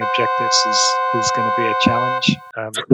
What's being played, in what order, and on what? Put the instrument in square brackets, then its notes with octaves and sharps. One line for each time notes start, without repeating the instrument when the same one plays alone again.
[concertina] C5 F#5